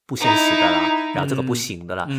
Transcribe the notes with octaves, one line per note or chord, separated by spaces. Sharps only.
D#4 E4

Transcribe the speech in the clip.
不现实的啦，然后这个不行的啦。